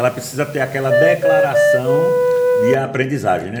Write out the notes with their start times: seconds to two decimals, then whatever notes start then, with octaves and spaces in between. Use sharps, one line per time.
0.90 D5
1.22 C#5
1.53 D5
1.85 B4